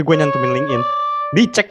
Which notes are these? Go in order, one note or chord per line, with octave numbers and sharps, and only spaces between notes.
C#5
C#5
D5